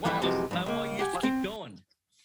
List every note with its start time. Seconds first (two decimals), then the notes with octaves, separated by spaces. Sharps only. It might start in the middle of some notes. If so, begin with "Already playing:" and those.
0.05 F2 E3 G3 A3
0.22 F#2 C3 E3 F3 G#3
0.51 G2 F3
0.66 C#2 A#3
0.99 G4 F#5 G#5
1.23 C4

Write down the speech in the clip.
What, else? I want you just to what? keep going.